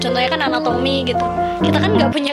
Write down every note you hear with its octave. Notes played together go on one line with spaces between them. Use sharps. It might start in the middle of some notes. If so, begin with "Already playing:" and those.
Already playing: F2 F3
C5
C5
D#4
F1 F2 F3
F4
F4
G1 G2 D#3
A#3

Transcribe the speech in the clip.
Contohnya kan anatomi gitu. Kita kan nggak punya